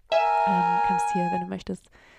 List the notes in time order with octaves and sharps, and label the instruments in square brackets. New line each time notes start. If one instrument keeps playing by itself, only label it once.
[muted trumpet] A#4 [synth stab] E5 [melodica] G#5